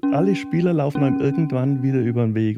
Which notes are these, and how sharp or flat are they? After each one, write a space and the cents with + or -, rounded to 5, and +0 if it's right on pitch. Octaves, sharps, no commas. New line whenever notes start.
C#4 +30
C#4 -5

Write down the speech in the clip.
Alle Spieler laufen einem irgendwann wieder über den Weg.